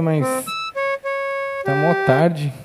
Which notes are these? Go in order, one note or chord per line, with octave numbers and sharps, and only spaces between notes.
C4
E6
C#5
C#5
G4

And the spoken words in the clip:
mas está mó tarde.